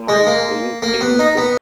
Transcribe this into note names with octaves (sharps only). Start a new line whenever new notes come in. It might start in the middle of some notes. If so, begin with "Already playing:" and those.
G#3
A#3
A#3
B3
D#4
B3